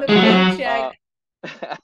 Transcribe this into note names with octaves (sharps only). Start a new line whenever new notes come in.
G#3
F#3
A3
F#3